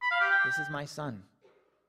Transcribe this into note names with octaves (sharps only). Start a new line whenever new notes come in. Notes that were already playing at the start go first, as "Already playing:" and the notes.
B5
F5
G4
G5